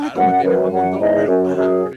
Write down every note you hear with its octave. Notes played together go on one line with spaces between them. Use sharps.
F#2 F#5
F#2 B4
F#2 F#5
E2 G#2 D#5
F#2 C#4
F#2 G#4